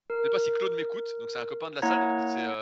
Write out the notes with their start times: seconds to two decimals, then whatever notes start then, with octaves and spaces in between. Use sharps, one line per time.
0.10 A#4
1.82 A#3 E4 C#5 F#5 A#5 G#6